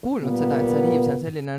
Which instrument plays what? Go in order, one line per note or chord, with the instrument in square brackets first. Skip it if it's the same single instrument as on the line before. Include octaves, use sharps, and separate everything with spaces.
[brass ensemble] A#2 G3 A#3 B3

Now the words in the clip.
kuulnud seda, et see riiv seal selline